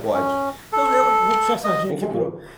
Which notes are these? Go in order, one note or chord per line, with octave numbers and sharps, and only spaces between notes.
C#4
A4
D#5